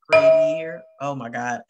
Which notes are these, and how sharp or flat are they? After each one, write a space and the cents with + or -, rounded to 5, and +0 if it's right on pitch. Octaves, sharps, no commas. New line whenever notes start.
E5 -45